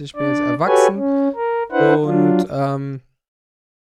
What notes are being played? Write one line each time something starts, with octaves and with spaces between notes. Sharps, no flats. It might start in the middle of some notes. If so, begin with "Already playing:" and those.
D4 D5
F#4 G4 A4 B4 C#5 G#5
C#4
A#4
D4 E4 B4 C5 F#5
F#3 D4 F4